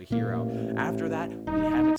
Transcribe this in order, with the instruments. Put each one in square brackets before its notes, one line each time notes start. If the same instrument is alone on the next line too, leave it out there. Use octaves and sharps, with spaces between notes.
[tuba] A1 [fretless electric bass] A#2 A#3
[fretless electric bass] D#1 [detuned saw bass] D#4